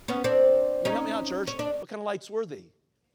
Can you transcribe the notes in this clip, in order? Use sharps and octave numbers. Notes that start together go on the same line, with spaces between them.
B3 C#4
C4 D4
C#4 D#4
C#4
D4